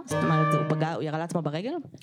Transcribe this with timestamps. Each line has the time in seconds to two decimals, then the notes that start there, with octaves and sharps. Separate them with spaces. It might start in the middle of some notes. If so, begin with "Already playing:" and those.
0.11 D#3 D5